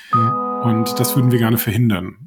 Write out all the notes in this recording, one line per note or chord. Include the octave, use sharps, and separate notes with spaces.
G#3 B3 D#6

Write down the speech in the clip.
Mhm. Und das würden wir gerne verhindern.